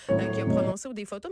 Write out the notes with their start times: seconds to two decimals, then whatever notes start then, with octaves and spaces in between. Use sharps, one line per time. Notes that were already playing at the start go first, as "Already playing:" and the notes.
0.09 A2 F#3 C#5
0.47 B2 F#3